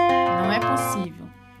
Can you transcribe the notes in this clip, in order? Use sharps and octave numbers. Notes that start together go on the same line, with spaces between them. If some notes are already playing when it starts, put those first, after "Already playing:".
Already playing: F4
C4
A#2
A3
A#2
C4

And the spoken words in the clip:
Não é possível.